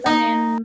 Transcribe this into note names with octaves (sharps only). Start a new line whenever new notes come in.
D#4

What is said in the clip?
también